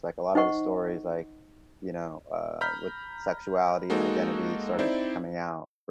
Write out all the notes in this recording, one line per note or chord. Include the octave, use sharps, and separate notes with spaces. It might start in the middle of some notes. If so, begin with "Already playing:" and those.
D#4 C5 D#5 F#5 C#6
A#5 B5 F6 G6 B6
G#3 A#3 D#4 F#4 A4
C4 D#4 E4 C5 D5